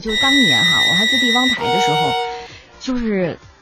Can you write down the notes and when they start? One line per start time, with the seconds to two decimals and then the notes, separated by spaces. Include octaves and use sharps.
0.12 A#6 B6
1.60 A#4 F#5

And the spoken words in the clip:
就是当年哈，我还在地方台的时候，就是